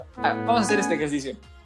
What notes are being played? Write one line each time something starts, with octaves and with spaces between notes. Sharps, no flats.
A2 B3
A3 C#4 D4 G#5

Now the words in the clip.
ah, vamos a hacer este ejercicio.